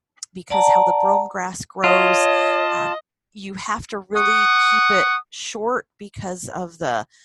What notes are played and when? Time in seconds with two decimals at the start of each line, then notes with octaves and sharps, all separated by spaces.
0.50 D5 F#5 A5 A#5
1.84 F4 C#5 D#5 A5
4.17 F#5 C#6 D#6